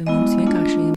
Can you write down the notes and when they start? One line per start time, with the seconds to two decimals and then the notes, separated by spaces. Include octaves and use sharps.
0.06 G#3 B3 E4 D#5
0.46 A3 D4 F4